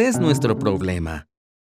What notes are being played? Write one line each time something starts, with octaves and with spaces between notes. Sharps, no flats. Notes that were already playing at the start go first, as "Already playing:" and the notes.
B2
C3
D3
A3
C#3